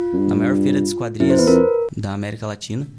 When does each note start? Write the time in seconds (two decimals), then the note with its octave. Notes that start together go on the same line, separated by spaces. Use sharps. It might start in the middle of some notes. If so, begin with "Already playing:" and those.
Already playing: F4
0.13 F#2
0.19 G2
1.20 F#2 E4
1.30 C5
1.39 E2 B4
1.47 F2 A#4